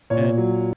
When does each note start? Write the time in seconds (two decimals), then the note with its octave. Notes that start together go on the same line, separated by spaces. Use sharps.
0.10 A#2 C#5
0.38 F#3